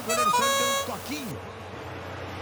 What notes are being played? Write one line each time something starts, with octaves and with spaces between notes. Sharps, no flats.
E5
D#5
D#6
B4
C#5